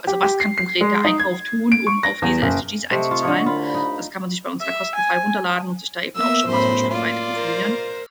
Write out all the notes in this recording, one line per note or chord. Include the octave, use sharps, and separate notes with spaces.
G4
G4
C7
C7
G#3
D#4
G#6
D7
C#6
A#6
E2
F#1
C3 A3 C4 D#5 C#6
F4
D3 C#5
C2 F4 B5
D#4
E5
G#5
A#3 B3 A#4 E5 E6
F#2 A2 B3 C5 B5
A#3 F4 D5
A#4 C5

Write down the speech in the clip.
Also was kann konkret der Einkauf tun, um auf diese SDGs einzuzahlen? Das kann man sich bei uns da kostenfrei runterladen und sich da eben auch schon mal so ein Stück weit informieren.